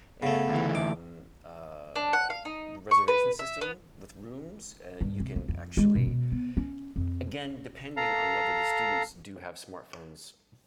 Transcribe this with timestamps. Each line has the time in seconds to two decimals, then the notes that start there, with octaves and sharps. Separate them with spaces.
0.22 C#3 A3 B3
0.50 D2 E3
0.75 A3 D6
1.96 D4
2.13 F#5
2.30 F5
2.45 D#4
2.91 C#6
3.08 B4
3.39 E5
3.61 B3
5.01 G2
5.20 C2
5.36 F#2
5.48 F2
5.77 G#3
5.95 B2
6.06 B2
6.32 B3
6.57 C#4
6.96 F2
7.97 A4 F5 A#5